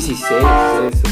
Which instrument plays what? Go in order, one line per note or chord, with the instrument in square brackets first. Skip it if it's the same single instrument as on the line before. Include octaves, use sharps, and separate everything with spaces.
[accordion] G4 E5
[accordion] D4 F4 A#4 [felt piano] F#5 C6 C#6
[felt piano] A4